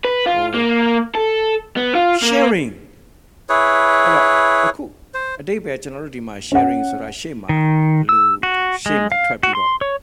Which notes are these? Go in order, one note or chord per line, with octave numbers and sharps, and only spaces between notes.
B4
F4
A#3
A4
B3
F4
A#3
E4 G#4 B4 C#5
C5
C#4 F#5
D#3
E6
F#4
G#3
F5
F#4
C6
C#5